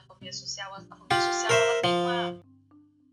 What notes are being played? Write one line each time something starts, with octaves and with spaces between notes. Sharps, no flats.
F4 G4
A#4 C5 E5
F3